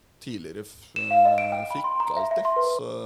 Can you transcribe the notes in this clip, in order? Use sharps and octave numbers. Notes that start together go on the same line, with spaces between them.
E7
F5
D#5
D7
G5
B5
C6
A#5
E5
E5
C6
B4